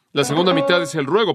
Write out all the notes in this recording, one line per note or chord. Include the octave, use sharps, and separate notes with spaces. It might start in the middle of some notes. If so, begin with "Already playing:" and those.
B3
A3
C4
A#3
C#4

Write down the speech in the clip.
La segunda mitad es el ruego